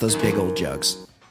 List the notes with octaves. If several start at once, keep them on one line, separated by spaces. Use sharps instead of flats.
D#3
F#2
E2
F2
F#2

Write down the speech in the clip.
those big old jugs.